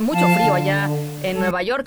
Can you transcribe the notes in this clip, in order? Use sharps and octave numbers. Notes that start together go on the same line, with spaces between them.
F3 F5 A5
D3
G3 A4